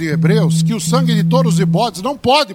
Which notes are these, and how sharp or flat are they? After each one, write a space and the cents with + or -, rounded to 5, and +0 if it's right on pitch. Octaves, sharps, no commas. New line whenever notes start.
E3 -25
E3 +5